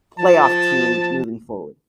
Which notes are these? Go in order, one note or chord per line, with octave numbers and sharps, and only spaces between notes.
F3 A5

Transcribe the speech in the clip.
playoff team moving forward?